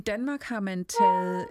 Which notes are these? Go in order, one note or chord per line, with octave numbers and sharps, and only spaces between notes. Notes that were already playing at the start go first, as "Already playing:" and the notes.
A#4